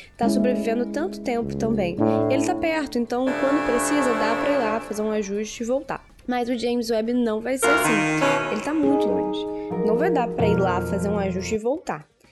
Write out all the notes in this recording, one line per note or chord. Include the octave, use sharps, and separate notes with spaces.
G#3 C#4 E4
C#2
A2 D4
G2 C#3 F3 A3 D4 E5
D2 F4 A#4
D#3
B2 E3 C#4
D#4 G#4
F3 F#3 A#4
F2 B2 F3 A#4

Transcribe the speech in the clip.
tá sobrevivendo tanto tempo também. Ele tá perto, então quando precisa, dá para ir lá fazer um ajuste e voltar. Mas o James Webb não vai ser assim. Ele tá muito longe. Não vai dar para ir lá fazer um ajuste e voltar.